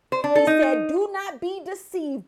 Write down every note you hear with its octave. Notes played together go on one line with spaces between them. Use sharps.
C5
D4
A4
D#4